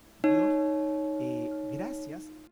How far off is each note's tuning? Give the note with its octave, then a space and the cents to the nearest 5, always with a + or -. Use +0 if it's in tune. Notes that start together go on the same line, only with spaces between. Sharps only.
D#4 +0 C#5 +0